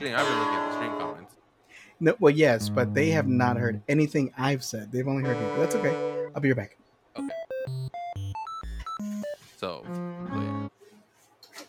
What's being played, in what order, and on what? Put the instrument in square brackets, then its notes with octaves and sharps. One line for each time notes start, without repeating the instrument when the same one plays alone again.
[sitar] A2 G#3 D4
[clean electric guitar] G#2
[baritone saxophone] D3 [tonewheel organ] B4
[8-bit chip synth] C#4
E5
C5
C3
F5
G2
A5
E6
A1
E6
G#3
D5
[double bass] F3
G#2 C#4